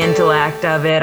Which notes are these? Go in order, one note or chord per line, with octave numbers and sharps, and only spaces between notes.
A3 G4 A4 C#5 D5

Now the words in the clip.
intellect of it.